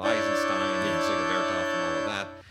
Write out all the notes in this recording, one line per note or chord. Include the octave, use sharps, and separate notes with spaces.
D4 E4 C#5 D5 A5 G6